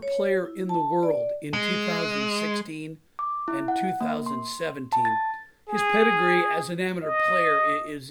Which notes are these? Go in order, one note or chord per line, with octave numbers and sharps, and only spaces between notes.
C#5
E4
A5
D5
G#3
D6
E4
F#5
A#3
C6
A5
A6
G#4
D#5